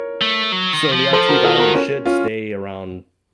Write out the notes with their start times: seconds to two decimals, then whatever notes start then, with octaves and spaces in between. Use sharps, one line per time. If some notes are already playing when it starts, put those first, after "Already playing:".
Already playing: A#4 C#5
0.22 A3
0.52 F#3
0.73 D#3
0.93 F3
1.13 F3 A4 C5
1.29 F#4 A#4
1.44 D#3 F4 A4
1.59 F#4 A#4
1.75 C#4
2.05 C#4 F4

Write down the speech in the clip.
So the RT value should stay around